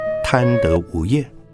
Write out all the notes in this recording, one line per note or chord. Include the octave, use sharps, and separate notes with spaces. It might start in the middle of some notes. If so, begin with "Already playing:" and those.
Already playing: D#5
C5
C#5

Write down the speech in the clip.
贪得无厌，